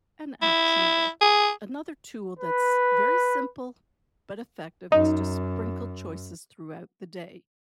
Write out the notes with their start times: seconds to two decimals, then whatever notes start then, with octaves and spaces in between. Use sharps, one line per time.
0.42 E4
1.21 G#4
2.39 B4
4.92 F#2 D#4